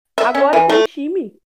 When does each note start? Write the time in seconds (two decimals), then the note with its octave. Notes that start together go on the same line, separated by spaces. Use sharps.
0.18 E5
0.35 C#4
0.53 E3
0.69 A3